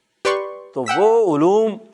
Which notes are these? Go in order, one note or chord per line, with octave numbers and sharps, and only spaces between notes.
G4 B4 D5 C6 C#6
F#5 G5 E6 B6